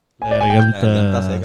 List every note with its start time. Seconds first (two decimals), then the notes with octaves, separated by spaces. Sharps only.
0.22 G#5
0.31 D5
0.41 G#5
0.50 G5
0.60 G6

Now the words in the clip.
La garganta, La garganta seca.